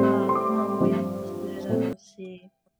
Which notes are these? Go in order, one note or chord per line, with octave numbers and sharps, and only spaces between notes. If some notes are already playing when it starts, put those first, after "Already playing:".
Already playing: A2 G3 C4 C6
C6
D6
G2 F3 C4
A#2 A3 C4